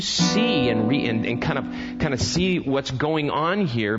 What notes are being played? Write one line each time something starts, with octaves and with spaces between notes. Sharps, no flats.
F3 B3 D4